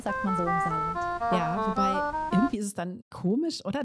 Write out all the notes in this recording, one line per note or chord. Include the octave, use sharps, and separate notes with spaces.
C5
A4
G4
A4
F4
A#3
A3
A#3
A3
C4
D4
D#4
F4